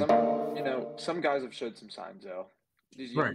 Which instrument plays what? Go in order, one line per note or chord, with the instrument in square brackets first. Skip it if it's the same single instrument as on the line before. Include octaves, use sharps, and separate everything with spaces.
[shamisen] D3 D#3 A#3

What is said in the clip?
Some, you know, some guys have showed some signs though. These young right.